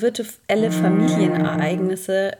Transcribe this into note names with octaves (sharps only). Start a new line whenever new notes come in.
D#3 F3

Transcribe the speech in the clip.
virtuelle Familienereignisse